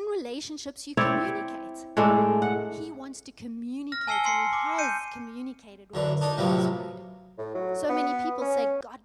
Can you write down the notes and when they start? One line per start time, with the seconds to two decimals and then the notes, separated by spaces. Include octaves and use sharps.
0.97 C4 E4 C#5 D5
1.97 A2 G#3 A3 D4
2.42 F#5
3.92 F6 A#6
4.07 G#5 A5 E6 C7 C#7 G7
4.24 G#5 C6 C7 C#7
4.53 D6
4.78 G6 C#7 D#7
5.94 F#2 D3 E3
6.21 D4 D#4
6.37 A2 C3 F3 F#3 A#3 B3
7.38 A2
7.55 F#3
7.89 B3
8.41 C#4